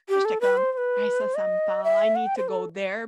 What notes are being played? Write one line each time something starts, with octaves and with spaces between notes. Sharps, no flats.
G4
A4
B4
C5
C5
B4
C5
D#5
E5
F#5
G5
C5
A4